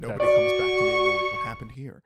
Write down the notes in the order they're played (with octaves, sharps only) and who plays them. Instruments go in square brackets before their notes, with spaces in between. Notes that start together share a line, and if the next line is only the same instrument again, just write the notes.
[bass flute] F#4 [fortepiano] D5 [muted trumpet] C#6